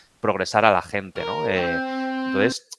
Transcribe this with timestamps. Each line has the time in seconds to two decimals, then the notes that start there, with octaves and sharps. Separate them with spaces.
1.16 A#4
1.55 C4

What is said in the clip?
progresar a la gente, ¿no? Eh, entonces